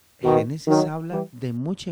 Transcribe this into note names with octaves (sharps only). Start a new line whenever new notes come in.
B2 D#3
D#3 F#3
E3 G3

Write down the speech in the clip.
Génesis habla de mucha